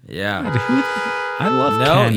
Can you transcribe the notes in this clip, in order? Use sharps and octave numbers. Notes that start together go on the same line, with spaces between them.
G#4 A#4 B4
A4